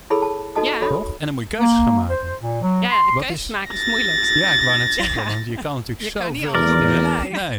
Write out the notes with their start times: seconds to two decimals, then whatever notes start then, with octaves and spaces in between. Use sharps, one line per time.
0.10 E4 G#4 A4 C#5 B5 E6
0.22 A5
0.56 D#4 F#4 A4 D#5 A5 D#6
0.81 F#4 A4 C#5 B5 D#6
1.59 A#3
2.09 C5
2.40 A#2
2.62 F#3
2.91 C6
3.70 A6 A#6
6.55 E2 A#4 D5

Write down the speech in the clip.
ja, Toch? En dan moet je keuzes gaan maken. ja keuzes maken is het moeilijkst. Ja, ik wou net zeggen. Ja. Want je kan natuurlijk Je zoveel doen. Hè? Nee.